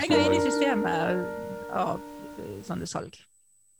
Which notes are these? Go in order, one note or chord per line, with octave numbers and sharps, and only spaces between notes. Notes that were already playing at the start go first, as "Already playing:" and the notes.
D4 A#4